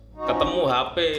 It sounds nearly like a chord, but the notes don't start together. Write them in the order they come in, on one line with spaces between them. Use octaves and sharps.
D#4 F#4 F3 C#4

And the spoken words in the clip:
ketemu HP,